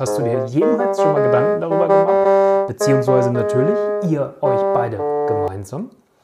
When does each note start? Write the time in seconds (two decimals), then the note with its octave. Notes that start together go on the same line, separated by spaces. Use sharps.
0.07 G#2
0.20 A#2
0.34 C3
0.62 D#3
0.79 G3
0.98 G3
1.16 G#3
1.71 G3
1.89 G3
2.08 G3
2.25 G3
2.81 G#3
3.08 G3
3.35 G#3
4.45 G3
4.99 D3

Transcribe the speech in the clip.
Hast du dir jemals schon mal Gedanken darüber gemacht? Beziehungsweise natürlich ihr euch beide gemeinsam.